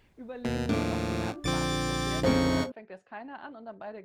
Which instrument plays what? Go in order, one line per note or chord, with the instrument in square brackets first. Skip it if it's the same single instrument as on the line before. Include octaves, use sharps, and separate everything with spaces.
[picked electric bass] D#2 A#3 [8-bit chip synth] B2
[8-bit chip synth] A2 F3 [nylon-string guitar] D4
[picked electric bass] A#1 D3 F3 [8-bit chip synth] C4 D6 A6
[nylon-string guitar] F2 C4 [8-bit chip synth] C#3 D#4 C#6